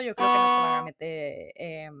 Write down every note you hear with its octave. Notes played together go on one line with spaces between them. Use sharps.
B3 C#6